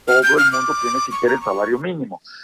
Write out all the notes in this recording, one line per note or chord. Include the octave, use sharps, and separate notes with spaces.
F6
G6
F6
D6
C#6
A#5
C#6